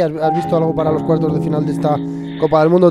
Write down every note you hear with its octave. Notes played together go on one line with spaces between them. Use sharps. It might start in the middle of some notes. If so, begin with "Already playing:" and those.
E3 G5
C#2
C#3
C#2
E3
C#2
C#3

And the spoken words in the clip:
¿Has, visto algo para los cuartos de final de esta Copa del Mundo?